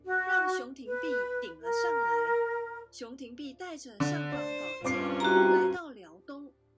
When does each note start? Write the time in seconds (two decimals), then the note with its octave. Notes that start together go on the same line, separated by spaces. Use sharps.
0.05 F#4
0.86 B4
1.61 A#4
4.00 D3
4.32 D4 C5
4.84 G2 C4 C#4 F4 D6 C7
5.20 G3 E4 F#4 G4 A#5